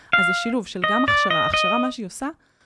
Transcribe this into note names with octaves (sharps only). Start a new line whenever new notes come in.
F5
D#5
D5
D#5
D#5